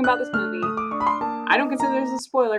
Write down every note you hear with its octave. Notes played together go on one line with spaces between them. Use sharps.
D4 F#6
A3 F6
A3 D#6
D6
D4 C#6
B5
C6
A#3 A5
D#4
A#3 A#5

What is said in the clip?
about this movie, I don't consider this a spoiler